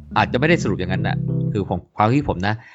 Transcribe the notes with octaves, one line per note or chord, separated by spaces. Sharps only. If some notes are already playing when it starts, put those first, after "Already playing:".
Already playing: D2
C3 F3 G#3
D2
C3 F3 G#3
C2
C3
E3
C2
C3 E3
G#1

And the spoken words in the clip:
อาจจะไม่ได้สรุปอย่างนั้นน่ะคือของความที่ผมนะ